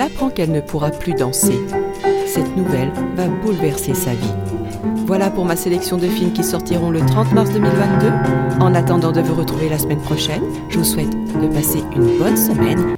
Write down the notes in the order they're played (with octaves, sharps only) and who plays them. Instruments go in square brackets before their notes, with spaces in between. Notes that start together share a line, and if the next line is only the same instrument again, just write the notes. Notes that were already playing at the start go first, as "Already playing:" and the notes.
Already playing: [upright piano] G3
D4
D4
D4
G4
G3
G4
G4
C4
F#3
C4
F#3
G4
F#3
G2
A2
A3
D#4
F#4
F#4
A3
F#4
A2
C3
G3
D2
D2
C4
C3
C4
C4
D#2
D#2
D#2
D#2
A3
A3
D#3
D#2
A#2
A3
A#1